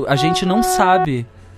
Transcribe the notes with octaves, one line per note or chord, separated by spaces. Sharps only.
F#4
F#4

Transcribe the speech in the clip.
A gente não sabe